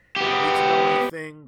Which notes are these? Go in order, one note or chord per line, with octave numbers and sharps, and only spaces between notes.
B3 G4